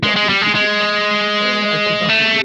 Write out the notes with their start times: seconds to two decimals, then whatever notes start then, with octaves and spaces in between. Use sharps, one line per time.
0.03 G#3
0.16 G#3
0.29 G3
0.42 G#3
0.55 G#3
2.09 A3